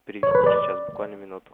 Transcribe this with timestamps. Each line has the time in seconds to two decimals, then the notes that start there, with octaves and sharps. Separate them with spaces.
0.23 C#5
0.35 B4
0.46 D5